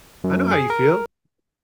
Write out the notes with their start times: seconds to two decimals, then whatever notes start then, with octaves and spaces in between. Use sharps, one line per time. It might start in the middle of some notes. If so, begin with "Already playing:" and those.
0.24 F#2
0.51 G#4
0.70 A#4